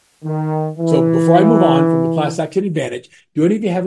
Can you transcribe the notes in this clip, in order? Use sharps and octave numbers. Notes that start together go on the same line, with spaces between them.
D#3
E3